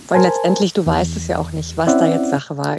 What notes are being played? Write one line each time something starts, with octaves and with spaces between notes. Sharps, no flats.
A#4 C5 G#5 A5
E2
C4 C#4 E4 D5 E5 F#5